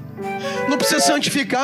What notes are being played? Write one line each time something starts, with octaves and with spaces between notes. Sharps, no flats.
G5
C#5
B4
A4 C#5
F5